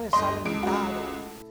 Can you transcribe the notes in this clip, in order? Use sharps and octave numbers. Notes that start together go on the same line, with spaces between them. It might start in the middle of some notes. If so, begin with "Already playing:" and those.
G1 D#5 C6
C#2 D7
C#2 F#4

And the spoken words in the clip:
desalentado,